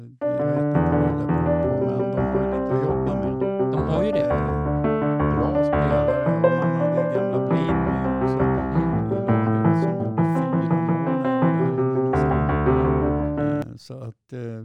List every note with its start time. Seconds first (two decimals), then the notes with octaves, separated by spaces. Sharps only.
0.21 D4
0.39 D3
0.56 D3
0.75 E2
0.92 D3
1.10 D3
1.29 E2
1.46 D4
1.64 C3
1.81 G3
1.99 G3
2.17 C2
2.35 G3
2.52 C4
2.70 C3
2.88 C2
3.06 G3
3.24 C3
3.41 G3
3.59 C3
3.77 D2
3.95 D4
4.13 D4
4.30 D2
4.48 D2
4.66 D3
4.84 A3
5.02 D3
5.20 D2
5.37 D3
5.55 D4
5.73 D2
5.90 D4
6.08 C5
6.26 E3
6.44 C5
6.62 E3
6.80 D4
6.97 C5
7.15 G3
7.33 C3
7.51 E3
7.68 C2
7.86 C2
8.04 C4
8.21 C3
8.40 C2
8.57 C2
8.75 E3
8.93 A2
9.11 G3
9.28 A2
9.47 A2
9.65 E3
9.82 G3
10.00 A2
10.18 E3
10.35 C4
10.53 E3
10.71 E3
10.89 E3
11.07 C4
11.25 C4
11.42 E3
11.59 C3
11.78 C3
11.95 C3
12.13 D2
12.31 D2
12.49 D2
12.66 C3
12.84 D2
13.02 D3
13.20 D3
13.37 D3